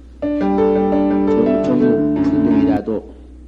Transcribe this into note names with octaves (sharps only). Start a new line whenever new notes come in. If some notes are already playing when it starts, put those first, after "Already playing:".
D4
G3
A4
G3
D4
G3
A4
E5
D3
A3
D3
F#2
D3
F#2